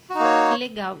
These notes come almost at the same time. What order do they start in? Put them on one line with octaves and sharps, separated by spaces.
F#4 D#4 A#3 C#5